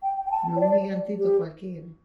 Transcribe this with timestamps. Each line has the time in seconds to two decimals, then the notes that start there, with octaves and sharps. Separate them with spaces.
0.03 G5
0.26 G5
0.32 A5
0.56 C#5
0.60 D5
1.19 G4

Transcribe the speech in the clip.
no un gigantito cualquiera.